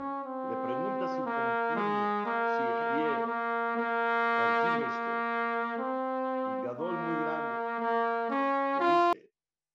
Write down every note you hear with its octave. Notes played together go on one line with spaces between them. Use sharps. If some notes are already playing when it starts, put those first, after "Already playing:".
Already playing: C#4
C4
A#3
G#3
A#3
A#3
A#3
A#3
C4
A#3
A#3
C#4
F4